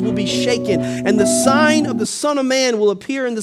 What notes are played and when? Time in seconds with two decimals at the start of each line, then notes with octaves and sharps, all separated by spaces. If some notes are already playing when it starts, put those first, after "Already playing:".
Already playing: B2
0.09 D5
0.28 B2 C#5
0.47 C#5
0.67 B2 E5
1.05 B2
1.18 E5
1.43 A#2 F#5
1.81 A#2 G5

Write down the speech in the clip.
will be shaken, and the sign of the Son of Man will appear in the